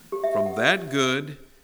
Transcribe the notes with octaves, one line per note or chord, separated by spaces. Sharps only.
G4
E5
B4
F#5